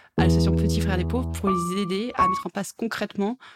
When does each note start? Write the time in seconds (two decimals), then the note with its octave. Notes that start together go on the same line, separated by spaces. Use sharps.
0.18 E2
1.47 D6
2.19 C#6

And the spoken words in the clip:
à l'association Petits Frères des Pauvres pour les aider à mettre en place concrètement